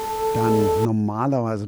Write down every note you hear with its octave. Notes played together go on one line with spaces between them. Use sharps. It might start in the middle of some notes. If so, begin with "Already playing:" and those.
Already playing: A4
E2 B2 G#3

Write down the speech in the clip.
dann normalerweise